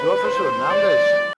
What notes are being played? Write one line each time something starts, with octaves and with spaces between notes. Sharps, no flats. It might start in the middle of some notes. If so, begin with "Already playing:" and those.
Already playing: B4
C5
D5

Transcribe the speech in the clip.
Du har försvunnit Anders.